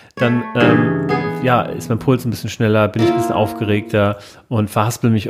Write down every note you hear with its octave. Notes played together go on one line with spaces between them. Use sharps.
A3 C#5
G2 C#3 E3 D#4
B3 G#4
A#3 E4 F4